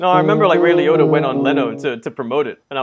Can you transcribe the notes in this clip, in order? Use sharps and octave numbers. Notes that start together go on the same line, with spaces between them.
D#3
F3
D#3
C#3